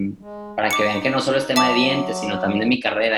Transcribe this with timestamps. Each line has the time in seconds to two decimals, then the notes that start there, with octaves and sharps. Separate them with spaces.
0.22 G#3
0.71 D#4 D6 C#7
1.56 F#3 E5 A5 D6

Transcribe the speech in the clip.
para que vean que no solo es tema de dientes, sino también de mi carrera